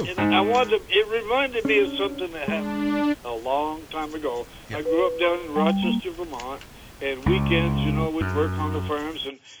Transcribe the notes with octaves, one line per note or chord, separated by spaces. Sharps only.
G#2
C#4 D4
G#3 D4
B4
C6
G3
A#3
C#2
F#2